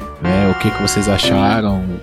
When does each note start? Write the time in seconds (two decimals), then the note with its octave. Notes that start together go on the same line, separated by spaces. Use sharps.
0.24 F3 F#4 C6 F6
1.23 C3 F4 D5